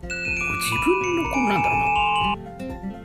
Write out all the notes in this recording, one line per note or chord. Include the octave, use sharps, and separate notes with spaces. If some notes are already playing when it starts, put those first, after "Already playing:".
F#6 E7
D#7
D7
D6 D#7
E7
B5 D#7
B5 C#7
C#7
G#5 D7
E7
G#5 D#7
E7
C6 F7
F#7